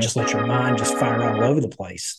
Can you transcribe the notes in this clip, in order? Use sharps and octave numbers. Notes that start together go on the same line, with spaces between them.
B3 C#4 G#4 D#5